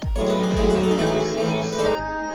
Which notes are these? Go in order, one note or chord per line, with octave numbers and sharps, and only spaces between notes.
B1 A2 G#3 C#5
B4
G#4
B1 A2 G#3 G#4
F#4
A4
G#4
A2 E3 A3 F#4
G#4
A2 E3 A3
B4
G#3 D4 A4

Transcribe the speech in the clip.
都市之声，